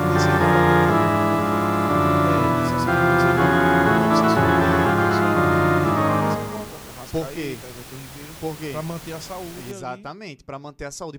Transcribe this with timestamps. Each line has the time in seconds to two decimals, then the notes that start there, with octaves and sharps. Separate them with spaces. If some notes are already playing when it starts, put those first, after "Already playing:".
Already playing: F#2 D3 F3
0.15 G4 A4
0.40 F2 D3 F3 G#4 A#4
0.89 G#2 E3 D4 E4
1.38 G#2 F3
1.89 F#2 D3 F3
2.37 E2 B2
2.87 E2 C3 F3 F4 G4
3.37 E2 C#3 F3 F#4 G#4
3.86 A2 E3 F#4 G#4
4.10 D4 E4
4.24 E4 F#4
4.36 F2 C#3 E3 F#4 G#4
4.44 A4
4.48 F#4 G#4
4.60 G4 A4
4.73 F#4 G#4
4.85 G#2 F3 F4 G4
4.97 F4 G4
5.09 E4 F#4
5.22 D#4 F4
5.34 F#2 D3 F3
5.85 G#2 D#3 D4 E4
5.96 C#4 D#4
6.09 C4 D4
6.22 A#3